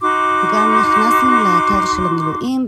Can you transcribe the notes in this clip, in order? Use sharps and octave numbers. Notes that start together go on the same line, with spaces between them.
D#4 F#4 C6 D6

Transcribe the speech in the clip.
וגם נכנסנו לאתר של המילואים